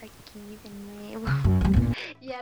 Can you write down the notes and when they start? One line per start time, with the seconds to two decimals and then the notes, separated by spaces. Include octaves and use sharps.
1.27 C#3
1.44 F#2
1.61 D2 G3
1.73 G1 A#2